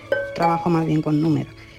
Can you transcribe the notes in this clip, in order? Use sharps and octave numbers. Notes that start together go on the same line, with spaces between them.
C#5
G#5